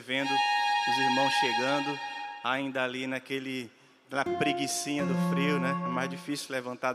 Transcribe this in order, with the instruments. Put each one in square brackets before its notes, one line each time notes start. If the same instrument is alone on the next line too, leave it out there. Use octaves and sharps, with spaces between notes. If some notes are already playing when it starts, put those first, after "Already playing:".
[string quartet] G#5 A#5
[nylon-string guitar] F4
[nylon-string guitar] F3 [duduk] C#5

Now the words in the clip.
vendo os irmãos chegando, ainda ali naquele na preguiçinha do frio, né? É mais difícil levantar